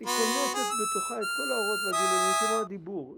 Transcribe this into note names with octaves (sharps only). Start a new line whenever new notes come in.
B3 F#4 C6
G#4
E6
F6
E5 G#5 D#6